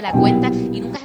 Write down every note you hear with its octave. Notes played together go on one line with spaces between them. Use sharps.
G#5
B1 A#2 G3 B3 E4 G5